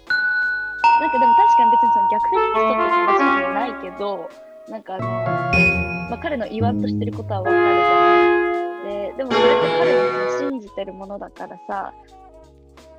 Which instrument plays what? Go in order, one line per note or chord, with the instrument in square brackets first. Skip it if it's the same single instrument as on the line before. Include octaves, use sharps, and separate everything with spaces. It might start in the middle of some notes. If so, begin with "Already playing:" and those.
[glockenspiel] F#6
A#5
[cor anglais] A4
A3
F4
F4
G4
C#4
[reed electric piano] A#2 C#6 [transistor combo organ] E5
[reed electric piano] C3 E3 F4 [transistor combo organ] C#5 F5
[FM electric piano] E2 F3 [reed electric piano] C4 G4 A#4 [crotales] D#7
[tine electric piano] G#2
[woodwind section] F4 G#4
[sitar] A#2 A3 G#4
E3
B2